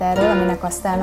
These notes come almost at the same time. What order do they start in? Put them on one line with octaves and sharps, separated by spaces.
A#4 B4 F4